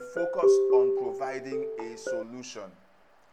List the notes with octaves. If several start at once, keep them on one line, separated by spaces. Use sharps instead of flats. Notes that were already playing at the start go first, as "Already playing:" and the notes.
Already playing: B4
C5
G4
G4
G5
E5
A4
A5
C5